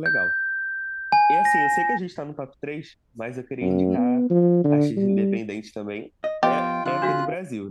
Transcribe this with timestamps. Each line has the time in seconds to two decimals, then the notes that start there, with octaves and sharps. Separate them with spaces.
0.06 G6
1.12 G#5
1.45 A#6
3.61 F#2
3.98 B3
4.30 F3
4.64 D3
4.97 G3
6.24 D#5
6.43 F3 B3 F4 G4 D#5 G5
6.85 F2 D3 F3 F4 F#6
7.02 D4 F#4 F5